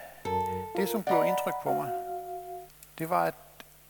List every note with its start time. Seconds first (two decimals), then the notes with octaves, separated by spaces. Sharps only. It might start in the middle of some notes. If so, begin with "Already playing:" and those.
0.25 F#2 F#3 A4 A#4
0.75 F4 A#4
1.07 D5 D#5 F#5 A#5 B5
1.66 F#4 F5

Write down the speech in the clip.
det, som gjorde indtryk på mig, det var, at